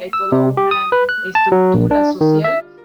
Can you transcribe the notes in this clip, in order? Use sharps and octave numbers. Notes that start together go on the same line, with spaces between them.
E6
C3
G4
D#6
B4
F#6
A5
F#3
A#1
D4
D#3
E5